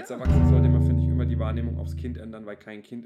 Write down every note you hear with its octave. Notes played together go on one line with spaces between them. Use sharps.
E2 C#3